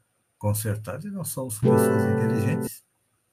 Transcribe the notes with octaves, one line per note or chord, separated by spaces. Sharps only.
C3 F#3 A3 G4 A4 B4